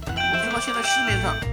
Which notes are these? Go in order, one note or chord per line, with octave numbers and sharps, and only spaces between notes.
E5
F#5
E5 G5 G6 D7 F#7
C5 E5
D5
D5
E5 G5 G6 D7 F#7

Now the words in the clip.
我们知道现在市面上